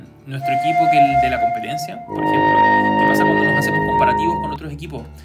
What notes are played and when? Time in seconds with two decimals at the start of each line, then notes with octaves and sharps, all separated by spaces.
0.41 F5
2.10 G#1 A#5